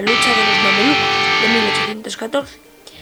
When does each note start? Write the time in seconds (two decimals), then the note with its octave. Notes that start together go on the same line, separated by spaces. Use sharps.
0.08 G4 A4